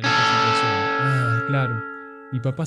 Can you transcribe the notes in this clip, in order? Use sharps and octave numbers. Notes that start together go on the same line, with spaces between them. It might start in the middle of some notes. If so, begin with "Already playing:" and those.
C#4 A4